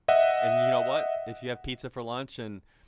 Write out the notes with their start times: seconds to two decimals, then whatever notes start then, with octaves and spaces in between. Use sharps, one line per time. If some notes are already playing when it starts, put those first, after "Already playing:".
0.08 D#5 E5 F#5